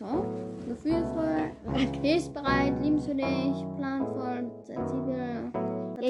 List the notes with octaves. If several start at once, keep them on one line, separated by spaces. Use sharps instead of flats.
A2 F#3 B3
C#2 B2 A3 E4
C#2 C#3 E3
C#2 B2 F#3 C#4
F#2 D#3 F#3 C#4 E4
A2 G#3 B3 E4
F#2 D#3 F#3 B3 E4
A2 F#3 B3 E4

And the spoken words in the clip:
du auch. Gefühlvoll, hilfsbereit, liebenswürdig, planvoll, sensibel. Ja,